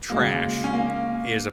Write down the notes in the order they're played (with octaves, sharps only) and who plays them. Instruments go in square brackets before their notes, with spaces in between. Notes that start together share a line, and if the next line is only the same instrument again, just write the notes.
[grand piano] C#3 G#3 F#4 [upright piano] A#3
[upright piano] C#4
A#3